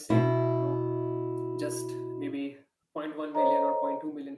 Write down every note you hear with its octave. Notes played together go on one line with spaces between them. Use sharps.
B2 E4
A4 C5 C#5 D#5 A#5